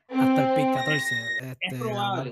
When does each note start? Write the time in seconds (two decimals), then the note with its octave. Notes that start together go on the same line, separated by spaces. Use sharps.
0.12 C4
0.78 A#6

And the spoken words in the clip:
hasta el pick 14. es este, probable.